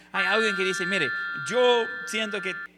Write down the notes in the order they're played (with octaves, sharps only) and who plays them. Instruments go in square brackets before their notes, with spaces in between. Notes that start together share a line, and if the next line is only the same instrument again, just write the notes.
[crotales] D6 F6 G6 A6